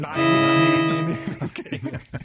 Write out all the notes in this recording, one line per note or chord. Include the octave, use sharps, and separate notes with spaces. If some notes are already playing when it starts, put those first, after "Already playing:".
C#3 E4 D#5